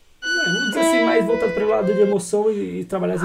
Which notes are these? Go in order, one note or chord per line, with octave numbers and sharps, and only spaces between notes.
F#6
E4
B4
C5